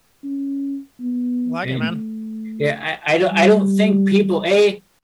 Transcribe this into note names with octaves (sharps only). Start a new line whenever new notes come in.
C#4
B3
A3
G3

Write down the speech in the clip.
Like it, man. Yeah, I, I don't I don't think people a